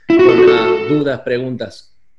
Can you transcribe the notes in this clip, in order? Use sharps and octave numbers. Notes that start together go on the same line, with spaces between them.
E4
F#4
A4
F#4
A4